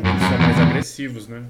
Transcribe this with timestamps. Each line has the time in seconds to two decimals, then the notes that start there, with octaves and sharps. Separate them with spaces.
0.04 F#2
0.21 F#2
0.39 E2
0.56 E2